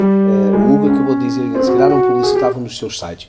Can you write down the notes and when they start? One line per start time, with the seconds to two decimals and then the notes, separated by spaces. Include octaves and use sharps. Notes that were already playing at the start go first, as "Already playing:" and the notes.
Already playing: G3
0.53 G#3
0.87 C#4
1.55 C4
1.67 F#4
1.78 F#4
1.90 F#4
2.23 G#4
2.35 G4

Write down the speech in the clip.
Uh, o Hugo acabou de dizer se calhar não publicitavam nos seus sites.